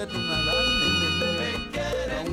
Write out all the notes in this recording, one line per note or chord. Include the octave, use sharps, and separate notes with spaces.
D#6 F#6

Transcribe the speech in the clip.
un adarme, me nene. quieren